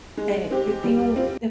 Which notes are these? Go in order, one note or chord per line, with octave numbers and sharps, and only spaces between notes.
G#3
C4 G4
G3
C4 F4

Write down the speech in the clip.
É, eu, tenho, eu